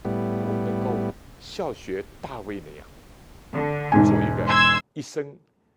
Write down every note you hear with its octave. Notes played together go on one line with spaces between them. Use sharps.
A2 G3 B3
D3
E1 G#2 G#5
C6 E6 G#6